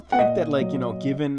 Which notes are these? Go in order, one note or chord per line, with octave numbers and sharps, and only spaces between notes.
F#5
A#2 D#5
F#3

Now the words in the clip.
think that, like you know, given